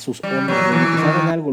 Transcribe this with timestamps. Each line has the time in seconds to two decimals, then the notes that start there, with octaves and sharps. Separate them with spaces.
0.23 G3
0.48 F#3
0.72 E3
0.97 D#3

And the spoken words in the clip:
sus hombres. Les dijo, ¿saben algo?